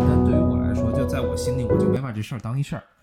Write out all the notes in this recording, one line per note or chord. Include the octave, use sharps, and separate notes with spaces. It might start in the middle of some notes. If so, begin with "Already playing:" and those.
Already playing: F#1 E2 B2 F#3 B3 F#5
D#5
C#5
C#5
B4
B4
B4
G#1 G#2 F#3 B4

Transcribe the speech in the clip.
但对于我来说，就在我心里，我就没把这事儿当一事儿。